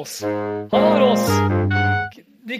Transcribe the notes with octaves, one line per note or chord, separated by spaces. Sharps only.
G#2
A#2 G#3 C4
G2 G#4 A#4
F2
D#2 G#2 F#5